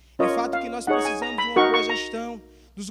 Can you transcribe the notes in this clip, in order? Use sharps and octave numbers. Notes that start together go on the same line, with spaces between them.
C#4 F4 A#4 C#5 D#5
F5
D#4 G#4 C#5 F#5
G#5
A#5
B5
D#4 F#4 A#4 C#6
C#6
A#5